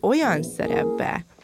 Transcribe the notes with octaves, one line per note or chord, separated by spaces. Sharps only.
A#1 E2 B3
A#3 C#4 E4 G#4 A#4